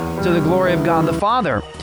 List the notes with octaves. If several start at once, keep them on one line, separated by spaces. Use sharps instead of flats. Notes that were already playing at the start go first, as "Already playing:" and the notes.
Already playing: E2
G3
C#3
E3
E3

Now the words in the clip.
to the glory of God the Father.